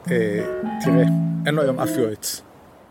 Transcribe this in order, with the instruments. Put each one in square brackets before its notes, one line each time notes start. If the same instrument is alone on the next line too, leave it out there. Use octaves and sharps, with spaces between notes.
[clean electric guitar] F3
F#4 A4 D#5
A3 G5 G#5
[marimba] E3 C#4
C5
[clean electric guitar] D#4 E4